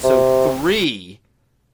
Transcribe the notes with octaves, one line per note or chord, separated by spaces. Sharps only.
C3